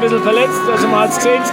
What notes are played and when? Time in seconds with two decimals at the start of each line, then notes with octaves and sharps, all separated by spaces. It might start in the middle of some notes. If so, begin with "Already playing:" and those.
Already playing: F#4
1.08 F4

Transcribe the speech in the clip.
bisschen verletzt. Also man hat es gesehen, das